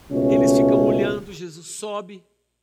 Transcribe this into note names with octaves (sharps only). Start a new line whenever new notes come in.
C#2 B2 A3 C#4